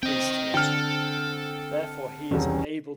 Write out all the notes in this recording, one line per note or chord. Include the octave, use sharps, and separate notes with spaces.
C4 D#5 G5
D3 A4 G5 F6
E1 C2 D#3 C#4